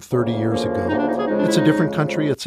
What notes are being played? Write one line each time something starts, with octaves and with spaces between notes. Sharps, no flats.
D2 C#3 F3 A#3
D2 C#3 F3 A#3
D2 C#3 F3 A#3 D#4
D4
D#4
G#4
F2 C#3 F3 G#3 D#4
D4
E4
D#4
F2 C#3 F3 G#3
F2 C#3 F3 G#3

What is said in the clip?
30 years ago. It's a different country. It's